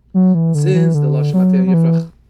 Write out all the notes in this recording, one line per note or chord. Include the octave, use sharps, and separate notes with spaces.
F#3
E3
D3
E3
D3
F#3
F#3
E3